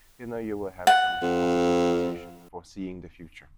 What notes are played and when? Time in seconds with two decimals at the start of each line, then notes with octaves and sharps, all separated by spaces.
0.87 F#5
1.22 F2